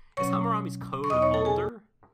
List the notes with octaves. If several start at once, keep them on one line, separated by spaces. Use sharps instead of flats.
B2 F#3 C#4 C#5 C#6
C#6
E2 B2 F#3 B3 D#4 D#5 D#6
C#5 C#6
A4 A5
G#4 G#5